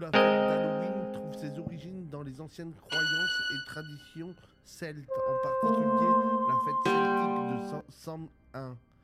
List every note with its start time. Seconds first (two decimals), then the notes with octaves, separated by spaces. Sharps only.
0.14 G#3 C4 A#4 D#5
2.91 F#6
5.11 C5
5.63 A3 A#3 A#4 C6
6.85 G3 A#3 F#5